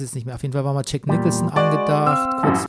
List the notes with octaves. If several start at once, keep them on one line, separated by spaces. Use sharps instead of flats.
E2 A#2 G3
G#3 F#4 D5
C4 F5 E6
A1 F#2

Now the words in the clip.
es nicht mehr. Auf jeden Fall war mal Jack Nicholson angedacht, kurz